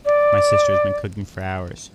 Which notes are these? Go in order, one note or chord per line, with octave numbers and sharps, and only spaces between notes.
D5